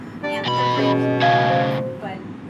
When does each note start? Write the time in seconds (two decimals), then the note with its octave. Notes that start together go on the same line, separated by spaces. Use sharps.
0.24 G3 D4 D5
0.45 E2 B2 B5
0.77 C#4 G#4 D#5
1.21 A2 C#3 F5 G#6
1.50 C5